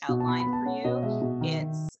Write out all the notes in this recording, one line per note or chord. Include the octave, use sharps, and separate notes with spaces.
B2
A5
B3 B5
B5
B3
A5
C#4 F#5
B2 D#5
G#3 E5
B2
D#3
D#3